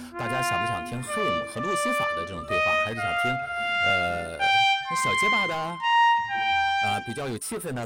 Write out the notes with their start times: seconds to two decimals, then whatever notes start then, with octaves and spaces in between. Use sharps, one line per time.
0.14 F4
1.09 D5
1.56 D5
2.50 D#5
2.98 F5
3.45 F5
4.40 G5
4.88 C6
5.83 A#5
6.31 G5